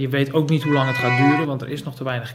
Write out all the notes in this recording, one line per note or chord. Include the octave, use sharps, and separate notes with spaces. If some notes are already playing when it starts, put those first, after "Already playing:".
B4
F#4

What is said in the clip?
Je weet ook niet hoe lang het gaat duren, want er is nog te weinig